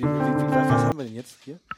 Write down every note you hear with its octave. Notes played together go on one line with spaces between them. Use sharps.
D3
C4
D3
C4
A#2